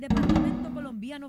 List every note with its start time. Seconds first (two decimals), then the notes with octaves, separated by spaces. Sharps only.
0.10 A#3
0.17 C#4
0.23 F4
0.29 D#4
0.36 B3